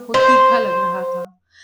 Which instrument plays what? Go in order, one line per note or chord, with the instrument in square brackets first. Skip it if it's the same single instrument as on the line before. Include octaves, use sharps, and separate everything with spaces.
[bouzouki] C5